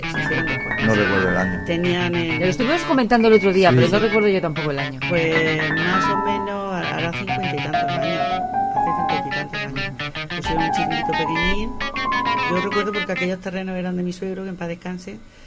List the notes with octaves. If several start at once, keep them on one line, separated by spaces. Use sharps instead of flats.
E3
G#6
D#3
A6
C3
A6
C3 C#7
C#7
A#6
C#3
A6
C3 G6
F#6
G6
A6
A#6
C3
B2
B2
B2 C#7
C#3
D3
D7
C#7
D7
D7
D#3
E3
E3
C#7
D#3
D3
C#3 D7
C#7
D3
C7
D3
B6
D#3 C7
A#6
D#3
A6
D#3 G#6
E6
B5
A5
A5
B5
D3
C3
B2
C3 F#5
C#3
C#3
D#3 F5
F3
E5
F#3
F5
F#5
F#5
G5
G#5
C6
G5
F#3 G#5
G3
G#3
G3
D3
D#3
F3
G3 A5
G#5
G3
G5
G#3
F#5
A#3 G5
G#5
D#4 A5
B5
D4
C#4 D6
C#6
C4
C6
B3
B5
A#3 B5
C4
B3
C#6
C4
C#4 D#6
D4
C4